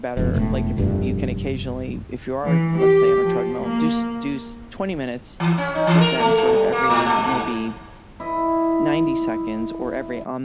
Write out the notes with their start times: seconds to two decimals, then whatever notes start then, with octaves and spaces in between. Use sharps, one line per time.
0.17 E1 F2 C3
0.34 E1 A2
0.77 F1 A#1 G2
2.44 E3
2.76 G4
3.22 F3
3.62 A#3
5.40 E3
5.58 C#4
5.75 D#4
5.87 E3
6.01 A#4
6.19 A3
6.38 G#2
6.53 G3
6.72 A#3
6.89 A2
7.06 B2
7.23 G#2
8.20 E4 D#5